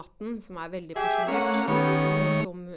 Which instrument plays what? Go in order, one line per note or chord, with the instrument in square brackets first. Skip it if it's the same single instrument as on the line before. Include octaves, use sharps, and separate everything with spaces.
[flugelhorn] G4 [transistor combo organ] G#4 [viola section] E5
[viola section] A3 C#4 F#5 [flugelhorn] A#3 [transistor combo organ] C#5
[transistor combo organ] D#3 C#5 [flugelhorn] B3 [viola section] C#4 G4 A4
[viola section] G#3 A3